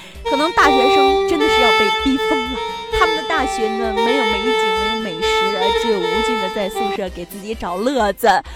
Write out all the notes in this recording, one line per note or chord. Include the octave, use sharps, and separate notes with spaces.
A#4
G4
A4
A4
A#4
A4
G4
A#4
A4
A4
A4
A#4
A4
A#4
A4
G4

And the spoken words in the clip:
可能大学生真的是要被逼疯了。他们的大学呢，没有美景，没有美食啊，只有无尽的在宿舍给自己找乐子。